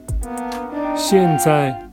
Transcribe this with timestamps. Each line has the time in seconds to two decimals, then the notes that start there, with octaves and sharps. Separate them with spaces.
0.23 A#3 B3
0.72 D4 D#4 D5
1.08 F4 F5 G5